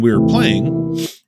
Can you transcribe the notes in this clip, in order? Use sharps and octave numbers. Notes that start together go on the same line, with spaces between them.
C3 E3 A3 E4
E3 A#3 E4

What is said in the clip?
we were playing